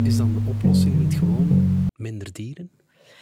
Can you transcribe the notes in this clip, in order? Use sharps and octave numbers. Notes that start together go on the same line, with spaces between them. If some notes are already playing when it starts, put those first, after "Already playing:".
Already playing: G#2 A#3
F#2 C#3 F#3
D#3
F3
F3
F#2 C#3 F#3